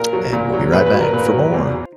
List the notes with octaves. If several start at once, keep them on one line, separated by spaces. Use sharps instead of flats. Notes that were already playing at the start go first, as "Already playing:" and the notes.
Already playing: A#2 A#4
F#3
A#2
F#3
A#2 B4
B4
F#3
A#4
A#2 B4
F#3
E2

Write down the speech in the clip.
And we'll be right back for more